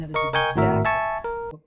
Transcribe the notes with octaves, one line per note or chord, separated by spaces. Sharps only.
A#4 D#5 C#6
A#4 D#5 G5 G#5 C#6 G6
G#1 A2 F#4 A#4 E5
E5 G#5 A5 C#6
A#4